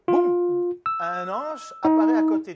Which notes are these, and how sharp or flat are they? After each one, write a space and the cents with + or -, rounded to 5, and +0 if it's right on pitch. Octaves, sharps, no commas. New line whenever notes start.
F4 +15
E6 +0
D#4 +30